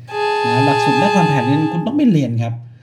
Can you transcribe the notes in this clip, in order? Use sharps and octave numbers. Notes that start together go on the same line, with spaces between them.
G#4 A5